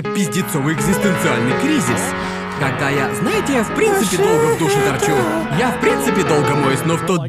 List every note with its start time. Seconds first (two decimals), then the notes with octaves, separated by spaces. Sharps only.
0.05 G#3 G#4
0.41 B1
0.78 G#3 A4
0.93 B4
1.02 C#5
1.14 A1
1.26 A4
1.51 F#3 G#4
1.87 F#2
2.24 F#3
2.61 G#1
2.97 G#3 G#4
3.33 E2
3.70 F#3 G#4
4.07 G#1
4.43 F#3
4.80 C#2
5.16 A3 B4
5.52 E2
5.83 A4
5.89 C#4 G#4
6.07 A4
6.26 B2 A4
6.44 A4
6.63 E3 A4